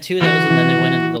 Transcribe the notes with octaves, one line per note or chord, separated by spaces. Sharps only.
E3 F#4
E3
E3